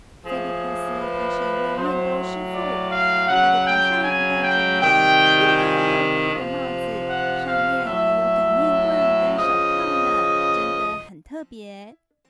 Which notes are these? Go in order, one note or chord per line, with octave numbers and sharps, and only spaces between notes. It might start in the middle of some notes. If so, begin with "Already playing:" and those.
A2 F3 G#4
B4
A2 F#3 C5
D5
F5
C#3 F#3 F#5
G5
G#5
G5
C3 D#3 G3 G5
G#5
C3 F3
F#5
F5
A2 F#3 E5
C#3 F3 D#5